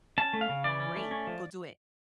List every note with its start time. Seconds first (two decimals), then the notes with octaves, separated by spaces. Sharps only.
0.18 C#4 A5
0.33 A3
0.41 F5
0.49 C#3
0.64 E3 D5
0.80 C#4
0.96 A3
1.11 C#4
1.27 F3